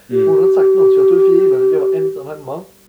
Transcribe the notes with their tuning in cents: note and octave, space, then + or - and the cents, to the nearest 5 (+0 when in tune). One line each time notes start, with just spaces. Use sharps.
G4 -35